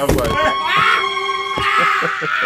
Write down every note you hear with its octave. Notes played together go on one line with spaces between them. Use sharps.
G4 C#6